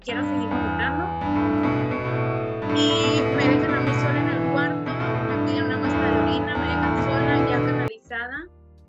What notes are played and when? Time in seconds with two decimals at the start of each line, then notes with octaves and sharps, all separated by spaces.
0.08 G2
0.23 G2
0.37 G2
0.51 E2
1.21 G2
1.36 A2
1.49 G2
1.63 B2
1.91 B2
2.05 A2
2.62 G2
2.69 A2
2.75 G2
2.90 A2
3.04 B2
3.18 B2
3.32 D3
3.40 G2
3.46 A2
3.60 D3
3.69 B2
3.77 A2
3.87 B2
4.02 D3
4.16 E3
4.30 E3
4.44 D3
4.86 B2
5.00 A2
5.15 A2
5.29 G2
5.71 G2
5.84 E2
5.94 A2
5.99 G2
6.55 E2
6.68 G2
6.83 A2
6.97 B2
7.11 E3
7.20 D3
7.30 E3
7.39 D3
7.53 B2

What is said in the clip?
quiero seguir vomitando. Y me dejan a mí sola en el cuarto, me piden una muestra de orina, me dejan sola, ya canalizada.